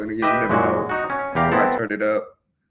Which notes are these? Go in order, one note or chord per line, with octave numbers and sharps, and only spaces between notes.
G4 B4 D#5 E5
F#2 A#2 G#3 F#4
D#4 F#4
C#4
E2 G4 F5 A#5
B3 C4 E4 A4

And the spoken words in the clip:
And again, you never know. They might turn it up,